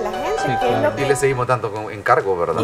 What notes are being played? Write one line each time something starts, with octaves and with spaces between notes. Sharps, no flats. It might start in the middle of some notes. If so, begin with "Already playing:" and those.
Already playing: F#3
D5 F#5
B3
E5 G5
F#3 D5 F#5
B3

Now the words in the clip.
la gente? Sí, ¿Qué claro. es lo Y que le seguimos dando con encargo, ¿verdad?